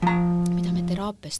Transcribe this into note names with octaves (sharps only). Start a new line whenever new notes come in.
F3 A#5